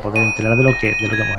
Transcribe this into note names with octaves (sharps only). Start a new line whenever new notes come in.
D#7
A#6
D#7
G7
G#6